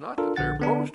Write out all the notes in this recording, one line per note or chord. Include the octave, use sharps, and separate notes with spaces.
D4 F4 A4 A#4
A#1 D3 F#5 A6
D3 B3 D4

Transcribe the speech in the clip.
not that they're opposed